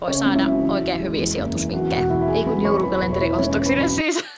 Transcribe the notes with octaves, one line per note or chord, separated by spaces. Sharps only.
C#3 C#4 C#5
C#2
E4 E5
F#3
E3
E2
G#3
E2
F#1
E3
E2 F#4 F#5
E1 F#4 F#5
E3 E4 E5
B5
B2 G#4 G#5
C#2 B4 B5
F#3 C#5 C#6
E2 B4 B5
E1 B4 B5
C#5
E3 E4 E5
G#2 C#4 C#5
G#1
B4 B5
F#3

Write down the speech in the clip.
voi saada oikein hyviä sijoitusvinkkejä. Ei kun joulukalenteri ostoksille siis.